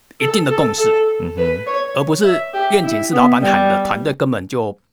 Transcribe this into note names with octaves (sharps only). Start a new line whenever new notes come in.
A4
A4
A4
B4
C#5
E5
G4
E4
B3
G3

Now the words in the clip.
一定的共识，嗯哼，而不是愿景是老板喊的，团队根本就。